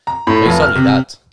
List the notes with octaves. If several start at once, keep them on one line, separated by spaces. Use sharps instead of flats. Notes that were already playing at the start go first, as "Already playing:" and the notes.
A#5
A2
F1
F6
C3